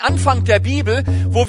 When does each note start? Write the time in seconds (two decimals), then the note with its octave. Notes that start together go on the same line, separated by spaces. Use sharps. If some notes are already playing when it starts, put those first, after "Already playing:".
0.09 F#2
1.07 F#2